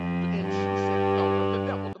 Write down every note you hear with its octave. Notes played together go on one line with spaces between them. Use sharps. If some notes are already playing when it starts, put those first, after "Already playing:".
Already playing: F2
G2